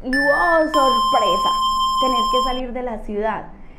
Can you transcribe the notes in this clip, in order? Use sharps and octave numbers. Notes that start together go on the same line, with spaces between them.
A6
C6